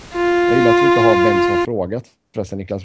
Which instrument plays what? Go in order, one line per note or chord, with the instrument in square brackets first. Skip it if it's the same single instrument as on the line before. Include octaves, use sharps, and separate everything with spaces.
[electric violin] F4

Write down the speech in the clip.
jag gillar att vi inte har vem som har frågat förresten Niklas.